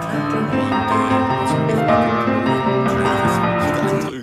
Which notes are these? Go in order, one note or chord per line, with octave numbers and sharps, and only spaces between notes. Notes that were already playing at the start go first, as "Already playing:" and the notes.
Already playing: A1
D3
A3
C4
A2 A#5
A3 C6
C4 A#5
C3 A#5
D#3
A3
F5
A#2 D#5
A3
C4
C3 A#5
G3
C2
A2 A#5
F3
A#1
D3
G3